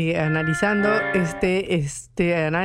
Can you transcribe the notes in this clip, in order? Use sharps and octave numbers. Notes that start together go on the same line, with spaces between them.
F4
C#3 G3